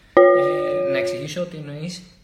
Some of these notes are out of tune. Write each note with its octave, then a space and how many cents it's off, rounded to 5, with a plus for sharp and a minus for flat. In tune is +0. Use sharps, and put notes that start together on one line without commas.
F4 +25 C#5 +0